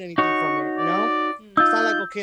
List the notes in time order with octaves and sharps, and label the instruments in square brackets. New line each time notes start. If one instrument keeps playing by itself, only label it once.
[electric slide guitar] D#4 F#4 C#5 [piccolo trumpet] C#6
[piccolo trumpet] D5
[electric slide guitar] D#4 F4 [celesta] E6 [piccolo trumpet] G6